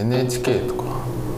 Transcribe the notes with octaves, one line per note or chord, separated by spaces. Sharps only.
B2
B2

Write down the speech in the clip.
NHK とか。